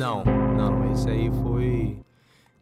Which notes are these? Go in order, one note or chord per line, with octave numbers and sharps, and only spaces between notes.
G#1 B2 G#3 C4